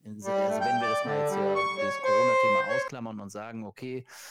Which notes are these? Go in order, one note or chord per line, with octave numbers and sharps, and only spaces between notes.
G3
A3
G5
D5
D3
G3
C#6
C#5
C5
C#5